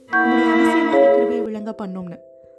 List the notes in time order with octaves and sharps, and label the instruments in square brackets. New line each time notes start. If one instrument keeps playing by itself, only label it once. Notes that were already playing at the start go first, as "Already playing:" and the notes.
[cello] A#3 E4 [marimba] F#5 C#6 G6
[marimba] G#4 C#5 F5